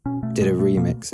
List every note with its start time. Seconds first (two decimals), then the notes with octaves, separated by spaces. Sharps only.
0.06 B2 C#4
0.23 B2 A3
0.41 B2 G#3
0.59 B2 A3
0.77 B2 A#3